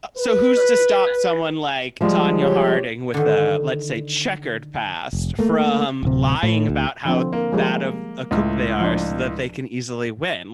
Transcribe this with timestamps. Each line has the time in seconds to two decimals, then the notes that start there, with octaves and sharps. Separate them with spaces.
0.17 B4
2.01 F3 G3 G#3
2.40 G4 C#5
3.14 D3 D#3
5.13 F1
5.39 A3 A#3
6.03 D1 C3
6.43 A2
6.69 D2
7.05 D3 F3 C4
7.33 A#3
7.52 F3 G3 G#3
8.31 C#2 A2
8.80 F3 D4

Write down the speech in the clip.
Uh, so who's to to stop better. someone like Tonya Harding with a let's say checkered past from lying about how bad of a cook they are so that they can easily win?